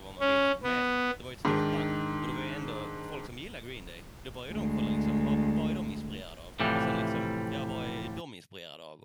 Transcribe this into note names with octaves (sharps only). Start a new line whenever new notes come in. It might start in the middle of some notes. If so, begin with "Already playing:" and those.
C#4
B3
G#2 D#3 D4
D2 G#3
A2 C3 E3 F3 G3